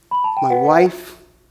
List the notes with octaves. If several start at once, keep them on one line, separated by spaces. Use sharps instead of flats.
B5
A5
G5
B4 F#5
F#5